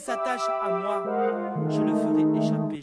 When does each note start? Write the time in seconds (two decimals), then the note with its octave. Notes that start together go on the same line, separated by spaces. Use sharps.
0.07 G4 E5 B5 D6 E6
1.04 G#3 A#4 C5 D#5 F5 F#5
1.32 F4 F5
1.55 D#3 G#3 A3 D#4